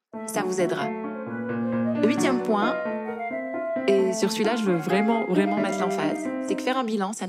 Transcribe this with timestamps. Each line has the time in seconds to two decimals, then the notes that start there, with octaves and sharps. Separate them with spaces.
0.13 A3 E5
0.36 F#3
0.59 F#3 E5
0.72 E5
0.75 F5
0.81 A3
0.92 E5
1.04 C#4
1.10 C5
1.26 A#2 B4
1.49 A#2
1.61 C5
1.72 A#2
1.84 D#5
1.94 D4 D5
2.17 F#3
2.39 B3
2.62 F4 D#5
2.85 A3
3.04 A#4 F#5
3.18 F5
3.30 C4 E5
3.54 F4
3.76 C4
3.98 A3
4.22 A3
4.44 F4
4.67 C#4 F5
4.77 F#5
4.89 G#4 F5
5.12 G#4
5.35 D#4 E5
5.45 F5
5.56 G3 E5
5.66 F5
5.77 G4 E5
5.88 F5
5.99 D#4 E5
6.09 F5
6.20 E5
6.25 C4
6.48 D#4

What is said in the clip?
Ça vous aidera. Le huitième point, et sur celui-là, je veux vraiment, vraiment mettre l'emphase, c'est que faire un bilan, ça